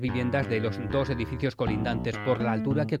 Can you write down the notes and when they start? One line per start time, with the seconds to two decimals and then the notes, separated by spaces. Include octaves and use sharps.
0.08 F#2
0.42 G2
0.89 D#2
1.66 B1
2.13 G#2
2.40 A3
2.70 A2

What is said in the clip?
viviendas de los dos edificios colindantes por la altura que